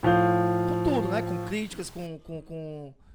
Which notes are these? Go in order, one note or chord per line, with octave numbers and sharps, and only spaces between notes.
A2 F3 F5 G6